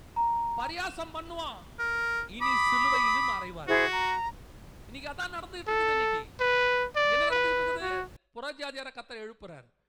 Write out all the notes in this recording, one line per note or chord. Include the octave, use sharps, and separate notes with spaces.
A#5
A#4
B5 D6 D#6
E4 F#4 G#4 C5
A#5
A4
B4
D5
B4
F#4